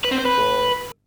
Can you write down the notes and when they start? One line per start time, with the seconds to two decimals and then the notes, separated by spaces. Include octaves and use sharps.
0.05 B4
0.12 C4
0.18 C5
0.25 B4